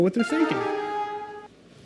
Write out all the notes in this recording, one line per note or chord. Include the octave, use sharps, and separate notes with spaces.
F5
A4
D#4
G4
G#4